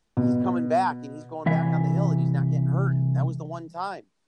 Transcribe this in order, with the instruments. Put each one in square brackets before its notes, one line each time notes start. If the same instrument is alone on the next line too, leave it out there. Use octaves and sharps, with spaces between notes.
[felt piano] B2
[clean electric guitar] C2 E3 E5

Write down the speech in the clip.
he's coming back and he's going back on the hill and he's not getting hurt. Yeah. That was the one time